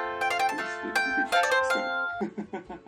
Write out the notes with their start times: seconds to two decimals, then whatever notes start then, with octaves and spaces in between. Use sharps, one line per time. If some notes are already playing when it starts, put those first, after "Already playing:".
Already playing: A3 C4 F4 A4
0.21 G5
0.30 F5
0.39 G5
0.49 A5
0.58 A3 F4 A4
0.96 G5
1.32 C4 A4 F5
1.43 D5
1.51 C5
1.70 F5